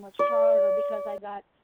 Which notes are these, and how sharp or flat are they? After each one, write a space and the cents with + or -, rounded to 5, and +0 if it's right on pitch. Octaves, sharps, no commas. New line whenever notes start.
D5 -35